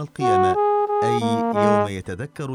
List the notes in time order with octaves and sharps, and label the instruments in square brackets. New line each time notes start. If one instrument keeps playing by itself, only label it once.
[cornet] F#4
G#4
G#4
A#3
G#3